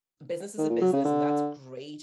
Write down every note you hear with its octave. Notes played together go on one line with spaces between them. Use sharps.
D#3
A#2
F#3
C#3
D3